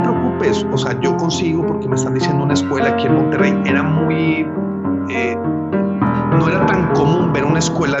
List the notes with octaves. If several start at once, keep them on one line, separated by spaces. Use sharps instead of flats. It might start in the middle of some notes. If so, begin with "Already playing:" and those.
Already playing: C3 F3
F2
G#3
C3
F3
F2
G#3
C3
F3
F#2
A#3
D#3
G3
F#2
A#3
D#3
G3
F#2
A#3
D#3
G3
E1
E3
D#2
C#3
E1
E3